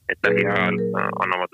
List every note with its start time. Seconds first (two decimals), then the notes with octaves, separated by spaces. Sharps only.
0.24 A#2 F#3 A#3 D#4 G#4 B4
0.57 A#2 F#3 A#3 D#4
0.68 G#4
0.78 A#4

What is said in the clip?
et lähiajal äh, annavad